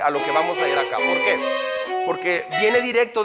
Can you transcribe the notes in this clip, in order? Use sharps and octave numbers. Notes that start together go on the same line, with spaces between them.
E4 G#4
F#4 G4 A#4 B4
C4 G#4 B4 D5 B5 D7
C5 C#5 D#5
F#4
E5 F#5 A#6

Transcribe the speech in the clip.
a lo que vamos a ir acá. ¿Por qué? Porque viene directo